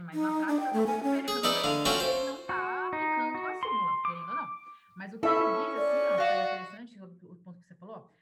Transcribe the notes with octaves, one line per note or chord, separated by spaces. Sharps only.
D#4
D4
G5
A3
G#5
C#4
G#4
D#4 E4 B4 D5
D3 F5
C#4 F4 F#4 A4 E5 G5
C5
F#4
D#4
F#4
C6
D6
C#4 E4 A4 E5 C#6
D5
F#4 D#5 F5